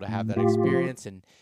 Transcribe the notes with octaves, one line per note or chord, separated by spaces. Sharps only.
A2
A2 F4 G4
F3